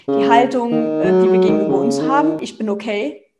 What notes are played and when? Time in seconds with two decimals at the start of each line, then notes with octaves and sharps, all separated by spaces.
0.08 C#3
0.71 D#3
1.04 F#3
1.26 F#3
1.47 D#3
1.69 C#3
2.01 D#3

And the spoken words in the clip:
Die Haltung, äh, die wir gegenüber uns haben, ich bin okay,